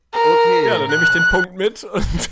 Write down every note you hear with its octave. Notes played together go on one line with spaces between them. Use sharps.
A#4
F#6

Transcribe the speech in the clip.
Okay. Ja, dann nehme ich den Punkt mit und